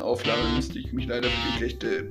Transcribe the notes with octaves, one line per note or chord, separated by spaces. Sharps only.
D3
A#2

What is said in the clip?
Aufnahme müsste ich mich leider für die schlechte